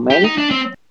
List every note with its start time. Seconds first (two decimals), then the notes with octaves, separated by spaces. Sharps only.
0.10 G4
0.24 D#4
0.38 D4
0.51 C4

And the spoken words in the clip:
Mel